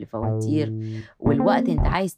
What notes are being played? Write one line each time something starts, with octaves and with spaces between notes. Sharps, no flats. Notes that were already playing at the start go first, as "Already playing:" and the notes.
A2
A#2 A#3
C4
E1 C#2 C3